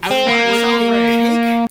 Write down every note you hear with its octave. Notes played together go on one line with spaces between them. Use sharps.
C4
A#3